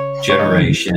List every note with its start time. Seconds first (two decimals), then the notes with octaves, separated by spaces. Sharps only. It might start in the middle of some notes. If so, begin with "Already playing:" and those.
Already playing: C#3 C#5
0.30 G#3 C#5
0.39 D#5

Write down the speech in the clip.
generation.